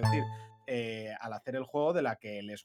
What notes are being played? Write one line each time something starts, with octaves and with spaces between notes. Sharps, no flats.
A2 A5